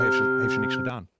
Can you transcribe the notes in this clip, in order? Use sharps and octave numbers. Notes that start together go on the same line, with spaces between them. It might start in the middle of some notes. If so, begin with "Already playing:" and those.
Already playing: C3 F6